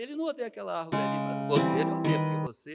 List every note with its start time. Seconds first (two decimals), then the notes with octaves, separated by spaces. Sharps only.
0.92 C#3 G#3
1.55 E3 G3 C4
2.05 D#3 B4 D#5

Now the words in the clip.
Ele não odeia aquela árvore ali, mas você ele odeia, porque você